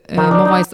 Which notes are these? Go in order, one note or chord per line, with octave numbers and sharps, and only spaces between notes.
D#3 D#4
D4
D#4